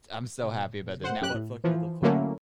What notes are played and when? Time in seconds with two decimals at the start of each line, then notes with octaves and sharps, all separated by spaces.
1.04 C5 F#5
1.21 F#2 G4 F#6
1.34 A2
1.64 E3 F3
2.02 D3 F#3 A3 A#3 C#4 E4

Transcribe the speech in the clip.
I'm so happy about this. Now butt fuck you with a fucking